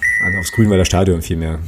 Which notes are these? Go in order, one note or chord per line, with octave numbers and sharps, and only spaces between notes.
A#6 B6